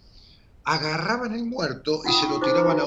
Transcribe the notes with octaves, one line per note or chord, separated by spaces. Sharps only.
D#4 F4 F#5 G5 D#6
C#6
D#4 E4 C5 D6
B4 C5 A#5
E4 F#4 E5 G#5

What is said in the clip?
Agarraban el muerto y se lo tiraban a